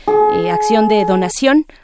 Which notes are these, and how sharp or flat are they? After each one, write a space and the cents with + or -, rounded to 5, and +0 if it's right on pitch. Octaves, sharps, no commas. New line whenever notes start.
G#4 +35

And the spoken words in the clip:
acción de donación